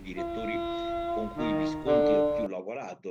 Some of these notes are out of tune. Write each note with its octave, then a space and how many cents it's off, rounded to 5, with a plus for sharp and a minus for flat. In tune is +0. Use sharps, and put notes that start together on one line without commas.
F4 -40
D#3 +0
D3 +15